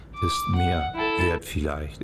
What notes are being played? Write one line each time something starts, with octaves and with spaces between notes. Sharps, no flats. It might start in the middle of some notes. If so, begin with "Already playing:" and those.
D6
F#5
E4 A4